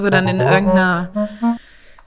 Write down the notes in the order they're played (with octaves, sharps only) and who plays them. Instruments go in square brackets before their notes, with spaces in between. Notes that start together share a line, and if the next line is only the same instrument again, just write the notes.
[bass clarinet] C#3
A#2
B2
C#3
D#3
F#3
G#3
A#3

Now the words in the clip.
so dann in irgendeiner